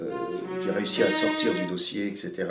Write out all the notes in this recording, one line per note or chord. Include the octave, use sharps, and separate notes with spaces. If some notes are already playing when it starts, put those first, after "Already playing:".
F4
F#3
D#4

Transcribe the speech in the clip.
euh, qui a réussi à sortir du dossier, etc.,